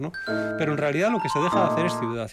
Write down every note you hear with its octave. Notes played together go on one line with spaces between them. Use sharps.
G6
A2 A3 D#4 F6
A5
A#5
C6
D6
A#2 A3 D#4 D#6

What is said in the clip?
¿no? Pero en realidad lo que se deja de hacer es ciudad.